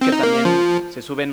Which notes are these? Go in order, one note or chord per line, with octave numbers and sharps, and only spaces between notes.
C4
D#4
A#3
A#3
F3